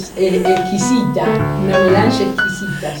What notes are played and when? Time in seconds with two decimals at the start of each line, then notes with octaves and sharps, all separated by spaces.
0.45 F#5
0.81 B3
1.25 A3
1.39 D2
1.73 C#5
1.88 A1
2.06 C4
2.38 F#6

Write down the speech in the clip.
eh, exquisita, una melange exquisita.